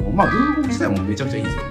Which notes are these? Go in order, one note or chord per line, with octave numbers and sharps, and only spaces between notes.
D6 D#6 G6 G#6 B6